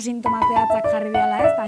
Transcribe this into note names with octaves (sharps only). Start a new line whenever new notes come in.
B5
B5
A5
E5
D5
F#5
D5
E5